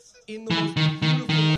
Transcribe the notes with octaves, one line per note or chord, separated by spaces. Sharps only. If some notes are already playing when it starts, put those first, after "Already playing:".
E3
D#3
D#3
D#3